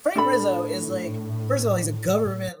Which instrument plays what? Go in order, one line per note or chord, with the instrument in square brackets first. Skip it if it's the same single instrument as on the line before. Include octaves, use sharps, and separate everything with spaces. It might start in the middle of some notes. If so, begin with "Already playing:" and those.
[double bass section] A2 [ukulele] D4 A4 B5